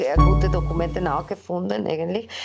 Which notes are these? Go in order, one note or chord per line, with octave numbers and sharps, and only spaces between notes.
A1 D3 C#6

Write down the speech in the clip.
äh, gute Dokumente auch gefunden eigentlich,